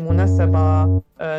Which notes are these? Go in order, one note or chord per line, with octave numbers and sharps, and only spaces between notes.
F#2